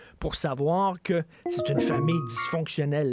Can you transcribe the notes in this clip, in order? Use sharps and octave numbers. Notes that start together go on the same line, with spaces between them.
F4
D#5
A#3 B3 C#4 E4 F4 A#4
B2 F4 C#6
D#6
C#6 D6 F6 A#6 C7 C#7